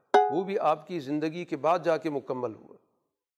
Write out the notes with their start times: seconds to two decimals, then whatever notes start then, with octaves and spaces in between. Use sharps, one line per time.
0.14 G#4 F#5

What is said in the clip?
وہ بھی آپ کی زندگی کے بعد جا کے مکمل ہوا۔